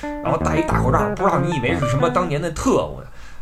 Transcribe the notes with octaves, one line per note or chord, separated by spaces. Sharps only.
D4
E3
D#2
D#4
A1
G#3
F#3
F3
A5
F2
D5
B3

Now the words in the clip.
然后戴一大口罩，不知道你以为是什么当年的特务呢？